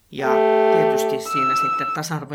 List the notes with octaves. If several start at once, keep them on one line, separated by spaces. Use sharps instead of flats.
A3 G4
E6